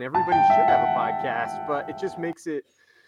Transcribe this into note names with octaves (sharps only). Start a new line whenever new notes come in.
A5
G5
E5
F#5